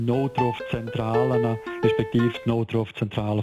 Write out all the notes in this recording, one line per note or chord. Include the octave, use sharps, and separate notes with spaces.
B4
A5
C5
B4
A4
A4
F4
A4
F4
C5